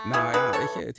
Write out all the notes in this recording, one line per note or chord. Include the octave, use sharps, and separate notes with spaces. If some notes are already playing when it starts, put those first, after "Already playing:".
Already playing: A3
E3 E4 G#4
E3 G#4 B4
E3 A4 C#5